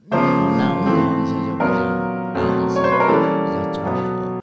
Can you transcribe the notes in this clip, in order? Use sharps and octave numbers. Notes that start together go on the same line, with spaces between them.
C#3 F3 A#3 C5
E3 A3 C4
A#2 F#3 B3 A#4
B2 F#3 A3 C4
C#5
C5
B4
A#4
E3 G3 A#3 C#4 A4
B2 F#3 B3